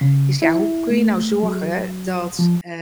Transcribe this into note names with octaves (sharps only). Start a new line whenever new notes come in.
C#3
E4
A3
F#3
F3